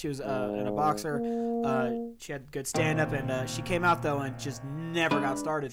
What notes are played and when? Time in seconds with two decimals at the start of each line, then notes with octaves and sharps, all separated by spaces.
0.23 G#2
1.12 A#3
2.74 B1 A#2 D#3 C4
5.11 G#3 D4 B4